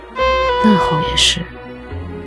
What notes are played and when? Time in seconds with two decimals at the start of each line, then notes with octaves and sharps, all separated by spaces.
0.17 C5
0.49 B4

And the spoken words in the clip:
问候也是。